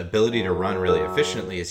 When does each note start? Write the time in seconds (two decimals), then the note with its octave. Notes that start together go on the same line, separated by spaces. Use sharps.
0.23 F#2
0.88 A#4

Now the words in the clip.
ability to run really efficiently is